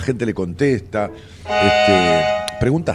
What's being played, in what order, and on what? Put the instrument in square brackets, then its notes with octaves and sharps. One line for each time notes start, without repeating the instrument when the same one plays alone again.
[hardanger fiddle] G#3 F#5 [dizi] D#5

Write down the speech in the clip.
gente le contesta. este, pregunta